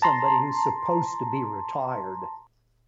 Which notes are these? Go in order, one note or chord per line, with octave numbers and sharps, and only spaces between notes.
A5 A#5 C6